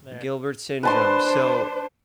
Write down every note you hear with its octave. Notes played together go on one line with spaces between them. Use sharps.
D4 B4 C5 A5 C6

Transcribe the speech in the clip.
There. Gilbert syndrome. So